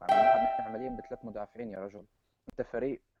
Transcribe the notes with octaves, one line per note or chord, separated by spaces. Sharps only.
E5 G5